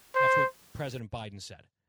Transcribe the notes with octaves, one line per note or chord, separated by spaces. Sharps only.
C5